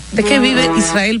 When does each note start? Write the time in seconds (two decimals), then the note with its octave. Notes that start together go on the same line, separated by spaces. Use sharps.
0.21 G#3
0.54 E3